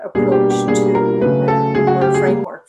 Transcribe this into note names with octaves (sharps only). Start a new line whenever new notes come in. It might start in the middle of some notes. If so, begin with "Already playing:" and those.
B2 G3 A#3 D4 F#4 G#4
G4
G4
B2 G3 A#3 D4 F#4 G#4
A#4
C#3 F#3 A3 B4
A4
C#3 F#3 A3 G#4
F#4
G4
G#4
G3 A#3